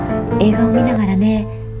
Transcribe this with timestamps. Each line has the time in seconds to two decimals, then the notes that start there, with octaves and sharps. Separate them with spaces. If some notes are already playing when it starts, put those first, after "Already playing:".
Already playing: F2 C3 G3 D4 F4
0.09 A3
0.31 A#3
0.53 A3
0.74 A#2 F3 C4 D#4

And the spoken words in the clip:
映画を見ながらね